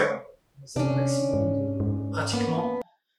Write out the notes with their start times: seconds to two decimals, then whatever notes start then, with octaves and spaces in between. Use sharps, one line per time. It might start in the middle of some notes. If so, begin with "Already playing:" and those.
0.76 C3 C#4 D4
1.33 G#2
1.80 G#2
2.33 A#3 B3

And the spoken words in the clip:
Ouais. On essaye au maximum de pratiquement.